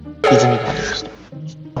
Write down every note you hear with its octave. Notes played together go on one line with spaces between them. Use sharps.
G#4 A4 C#5 F#5